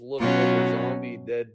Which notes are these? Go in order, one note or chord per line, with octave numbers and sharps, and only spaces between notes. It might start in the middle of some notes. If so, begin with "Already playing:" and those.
B2 F#3 C#4 F4